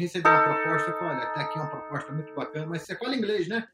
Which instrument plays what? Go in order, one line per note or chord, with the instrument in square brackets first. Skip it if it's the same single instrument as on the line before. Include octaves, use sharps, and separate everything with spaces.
[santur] D#4 A4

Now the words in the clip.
receber uma proposta olha, está aqui uma proposta muito bacana, mas você fala inglês, né?